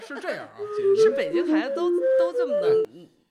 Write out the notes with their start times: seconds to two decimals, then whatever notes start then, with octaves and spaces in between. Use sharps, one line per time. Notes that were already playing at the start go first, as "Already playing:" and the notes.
0.59 G#4
0.82 G4
0.96 A4
1.10 C#5
1.32 F4
1.47 D#4
1.66 C#5
1.78 F4
2.00 C5
2.34 B4
2.48 D5
2.63 A4